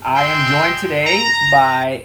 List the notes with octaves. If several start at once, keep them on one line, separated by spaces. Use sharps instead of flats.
G#3 C4 E5 G5 C6
A#5